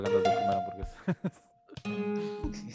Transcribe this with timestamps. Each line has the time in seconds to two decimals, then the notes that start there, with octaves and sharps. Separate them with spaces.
0.06 A#4
0.25 F5
1.85 G#3